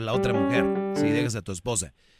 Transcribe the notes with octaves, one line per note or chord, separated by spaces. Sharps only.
G3
C#4
G3
G3
D3